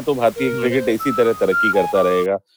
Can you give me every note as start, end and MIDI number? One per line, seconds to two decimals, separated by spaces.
0.36 0.69 70
0.69 0.91 72
0.99 1.22 88
1.24 1.46 87
1.51 1.74 89
1.74 1.92 80
1.94 2.21 86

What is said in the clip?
तो भारतीय हम्म। क्रिकेट इसी तरह तरक्की करता रहेगा